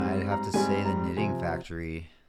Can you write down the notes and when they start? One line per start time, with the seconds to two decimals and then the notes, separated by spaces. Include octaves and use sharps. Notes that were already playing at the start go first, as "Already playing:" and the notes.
Already playing: G#2 G3 C4
0.32 A#5
0.54 G#2 G3 C4 G#5
0.85 A#5
1.17 C3 F3 C4 G#5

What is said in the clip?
I'd have to say the Knitting Factory.